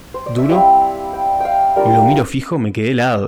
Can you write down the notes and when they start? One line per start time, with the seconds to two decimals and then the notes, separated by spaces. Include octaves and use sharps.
0.14 C5
0.26 D5
0.38 E5
0.50 G3 C4 E4 F5
1.13 G5
1.40 F5 G5
1.76 G3 D4 F4 A#4
1.87 D5
1.97 E5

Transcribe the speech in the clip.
duro, lo miro fijo, me quedé helado.